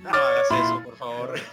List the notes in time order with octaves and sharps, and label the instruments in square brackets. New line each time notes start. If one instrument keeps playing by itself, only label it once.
[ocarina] C#5 [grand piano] D6 F6 A6
[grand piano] A#2 E4 B5 [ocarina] C6